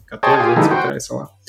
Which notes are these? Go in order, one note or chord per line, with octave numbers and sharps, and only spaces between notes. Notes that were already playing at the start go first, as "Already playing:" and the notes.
G#4 C5 C#5 D#5 G5 A5
F4 G4 G#4
D3 E3 G3 A3 D#4
F#4 C5 G5